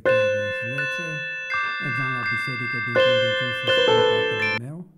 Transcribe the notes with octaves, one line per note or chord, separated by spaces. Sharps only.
C5 F#6 A6 E7
F#6 A6 E7
D6 G6 C7
D6 G6 C7
C5 F#6 A6 E7 G7
C5 F#6 A6 E7 G7
B4
A4
B4
A6 D7